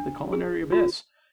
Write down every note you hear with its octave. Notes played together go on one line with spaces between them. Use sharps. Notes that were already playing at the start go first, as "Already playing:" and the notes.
Already playing: D4
G#4
F4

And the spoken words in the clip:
the culinary abyss.